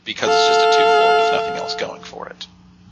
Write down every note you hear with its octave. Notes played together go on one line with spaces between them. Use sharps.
A4 F5